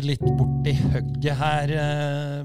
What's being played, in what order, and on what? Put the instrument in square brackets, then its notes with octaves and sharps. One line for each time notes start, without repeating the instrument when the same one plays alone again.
[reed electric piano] C#2 A#2 C#3 F#4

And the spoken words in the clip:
litt borti hugget her, eh,